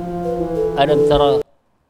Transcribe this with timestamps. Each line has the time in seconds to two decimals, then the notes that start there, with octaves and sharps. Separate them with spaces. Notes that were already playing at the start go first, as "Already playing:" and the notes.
Already playing: F3
0.24 B4
0.41 E3
0.55 A4
0.88 D3 A4